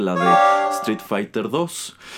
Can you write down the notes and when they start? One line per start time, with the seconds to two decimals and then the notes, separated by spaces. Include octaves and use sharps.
0.16 C#5
0.20 F5
0.25 G4
0.30 D4